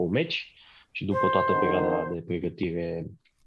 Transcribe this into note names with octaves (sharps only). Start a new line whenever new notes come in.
C5
E2 D3 D#3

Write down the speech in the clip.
un meci și după toată perioada de pregătire